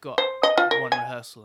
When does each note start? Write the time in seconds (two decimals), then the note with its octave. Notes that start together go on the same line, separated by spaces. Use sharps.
0.18 C5
0.43 D#5
0.57 F4
0.71 A#4
0.92 G#5